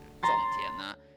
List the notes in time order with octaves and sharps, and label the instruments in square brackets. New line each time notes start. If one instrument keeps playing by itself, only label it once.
[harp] A#5 C6 A6